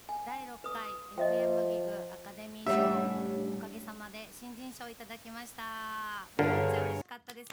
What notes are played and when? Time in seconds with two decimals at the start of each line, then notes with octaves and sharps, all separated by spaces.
0.09 G#5
0.64 B4 D#6
1.18 F3 D#5 E5 G5
2.66 A2 G3 C#4 D4 G4 C#5 E5 F#5
6.39 G2 D3 G#4 A#4 C#5